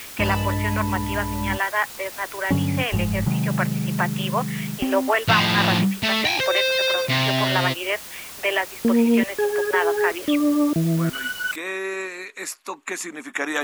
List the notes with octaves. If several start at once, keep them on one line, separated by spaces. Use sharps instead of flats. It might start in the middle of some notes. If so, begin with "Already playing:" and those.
A#1 G2 G#3 A5 B5
G2 D3 F#3 C#4
F#1 G#2 F3 G#3
C3 D#3 F#3 G#3
C4
A2 F3
A3
G5 G#5
C5
C3
A#3
G#4
G#4
D4
E3
F#6